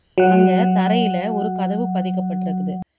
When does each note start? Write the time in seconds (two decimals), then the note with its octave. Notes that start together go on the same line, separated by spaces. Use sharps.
0.18 F#3 F#5